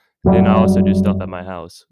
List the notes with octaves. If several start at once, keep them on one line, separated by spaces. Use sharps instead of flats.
F#1 F#2 C#3 G3